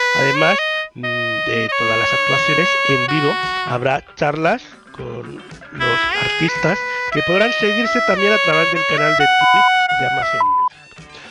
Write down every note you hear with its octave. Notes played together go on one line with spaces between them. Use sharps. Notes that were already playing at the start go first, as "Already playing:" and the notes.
Already playing: B4
C#5
D#5
D#5
D#5
C#5
F#4
E4
G#4
B4
E5
D#5
E5
C#5
C#5
C#5
E5
F#5
F#5
E5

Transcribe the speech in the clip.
Además mm, de todas las actuaciones en vivo, habrá charlas con los artistas que podrán seguirse también a través del canal de Twitch de Amazon Music.